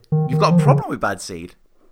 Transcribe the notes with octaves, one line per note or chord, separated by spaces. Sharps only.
D#3
D#3
F3
D#3
C#3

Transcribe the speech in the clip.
you've got a problem with Bad Seed,